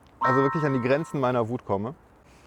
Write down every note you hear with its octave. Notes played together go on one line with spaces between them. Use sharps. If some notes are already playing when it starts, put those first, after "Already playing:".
A#5 C6 C#6 E6 G6 A#6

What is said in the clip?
also wirklich an die Grenzen meiner Wut komme.